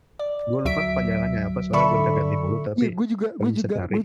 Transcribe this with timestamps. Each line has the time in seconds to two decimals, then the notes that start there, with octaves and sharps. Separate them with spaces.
0.19 D5
0.65 D2 F#3 E5 B6 D7
1.73 D3 A4 D5 E5 B5 C#6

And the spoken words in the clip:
gue lupa kepanjangannya apa soalnya gue ganti mulu tapi iya, gue juga gue juga gue